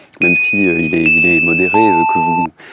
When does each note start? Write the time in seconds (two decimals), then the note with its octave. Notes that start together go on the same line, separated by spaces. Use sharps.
0.22 D#7
1.06 E7
1.74 A5